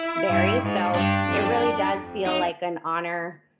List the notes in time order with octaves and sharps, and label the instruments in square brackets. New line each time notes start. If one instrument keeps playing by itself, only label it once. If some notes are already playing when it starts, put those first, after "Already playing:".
Already playing: [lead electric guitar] E4
[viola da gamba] G2
G#2
[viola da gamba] G2 [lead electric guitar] D4
[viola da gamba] F2
F2
[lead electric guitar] D#4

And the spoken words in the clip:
varied. So it really does feel like an honor